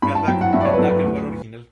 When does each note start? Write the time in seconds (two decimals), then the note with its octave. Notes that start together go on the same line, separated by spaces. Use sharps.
0.02 G2 B5
0.15 A5
0.27 F#3 G5
0.41 F#5
0.53 G2 E5
0.61 D5
0.65 C#5
0.73 B4
0.78 F#3 A4
0.91 B4
1.04 D2